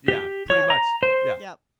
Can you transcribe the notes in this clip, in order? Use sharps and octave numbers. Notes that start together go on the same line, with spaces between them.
G4
C#5
A#5
C5